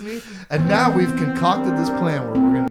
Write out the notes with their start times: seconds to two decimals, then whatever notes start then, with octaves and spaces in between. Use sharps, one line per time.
0.58 E3 B3 C4
1.54 G3 C4 D4 A#4
2.35 C4 A#4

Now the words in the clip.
me. And now we've concocted this plan where we're going to